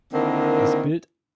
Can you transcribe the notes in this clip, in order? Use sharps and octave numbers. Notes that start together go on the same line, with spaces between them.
D3 D#3 A#3 C4 E4